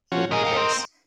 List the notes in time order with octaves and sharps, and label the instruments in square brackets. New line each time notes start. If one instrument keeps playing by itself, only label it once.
[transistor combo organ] F3 C#4 F#4
[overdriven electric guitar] A#2 G#4 [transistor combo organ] A#4 D#5
[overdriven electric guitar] F5 G5
C4